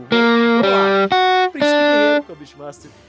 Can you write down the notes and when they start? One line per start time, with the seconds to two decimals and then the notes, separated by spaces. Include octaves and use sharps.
0.12 A#3
0.63 G3
1.12 F#4
1.62 D4